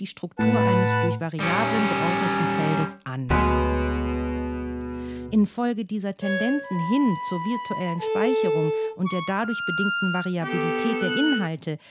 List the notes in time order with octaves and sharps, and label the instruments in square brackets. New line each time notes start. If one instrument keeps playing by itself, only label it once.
[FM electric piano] A2 [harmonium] B4 F#5 A5
[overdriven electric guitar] G3 C#4
[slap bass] D2 [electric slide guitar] B2 B3 [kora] F#3 G#3 B4
[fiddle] C#5
B5
A4
[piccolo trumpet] C#6
F6
[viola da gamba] B3 A4 [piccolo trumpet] G4
[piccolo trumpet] F#6